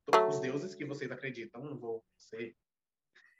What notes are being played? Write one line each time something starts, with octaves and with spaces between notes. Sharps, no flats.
F#3 A3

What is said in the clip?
os deuses que vocês acreditam, não vou ser